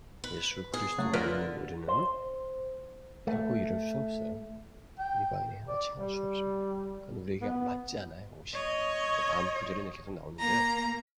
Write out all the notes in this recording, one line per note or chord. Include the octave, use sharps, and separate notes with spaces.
B4
G#4
C#3 F#3 A3
D3 F4 A#4 B4
C5
A3
G5
D5
G3
B3
C#5 D#5
A#3 A#5